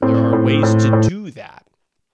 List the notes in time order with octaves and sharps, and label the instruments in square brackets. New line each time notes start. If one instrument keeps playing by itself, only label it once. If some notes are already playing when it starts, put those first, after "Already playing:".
[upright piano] A2 C4
A2
A2
A2